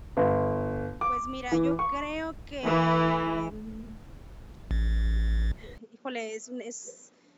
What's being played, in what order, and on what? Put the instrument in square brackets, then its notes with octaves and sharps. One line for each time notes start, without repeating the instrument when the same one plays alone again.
[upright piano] G1
D6
E3
C#6
[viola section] E3
[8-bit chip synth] A1